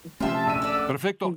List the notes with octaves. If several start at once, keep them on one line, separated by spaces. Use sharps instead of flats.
C3 F3 A3 C#4 F4 E5 G5
A5
A#1 E6 D#7
A4 D5
F#5 D6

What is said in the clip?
Exacto. Perfecto.